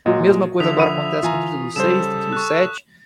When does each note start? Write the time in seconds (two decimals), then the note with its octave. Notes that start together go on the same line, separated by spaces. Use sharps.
0.06 A#2 F#3 G#3 D#5
0.60 D3 F3 E5 D#6 B6 F7
0.78 F#5 B5 D#6 D#7
1.23 E3 F4 G#5 A#5
1.76 C#3 G3 A4 C5 E7
2.32 C#6 F#6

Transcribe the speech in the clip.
Mesma coisa agora acontece com 30 do 6, 30 do 7,